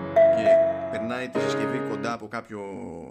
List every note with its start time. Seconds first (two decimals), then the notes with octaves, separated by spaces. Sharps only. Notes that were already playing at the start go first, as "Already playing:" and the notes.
Already playing: F#2 C#3 E3 G#3
0.16 E5
0.46 E5
1.35 C#3 G#3 D#4 A#4